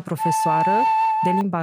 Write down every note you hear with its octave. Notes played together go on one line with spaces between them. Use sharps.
A5